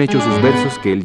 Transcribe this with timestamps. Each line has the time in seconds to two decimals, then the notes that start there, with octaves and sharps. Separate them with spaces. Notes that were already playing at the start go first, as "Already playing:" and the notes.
0.08 G#3
0.20 D4
0.31 G#2
0.42 B3